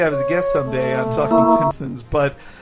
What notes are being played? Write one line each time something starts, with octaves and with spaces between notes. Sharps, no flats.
C#5
A3
A#3 E4 E5 A#5 C#6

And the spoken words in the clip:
have as a guest someday on Talking Simpsons, but